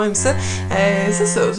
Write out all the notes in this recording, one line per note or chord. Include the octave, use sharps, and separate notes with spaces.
F#2
F3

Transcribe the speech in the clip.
même ça Euh, c'est ça